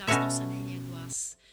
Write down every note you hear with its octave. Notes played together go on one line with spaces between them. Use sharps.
B2 C#4 F#4 A4 C#5 E5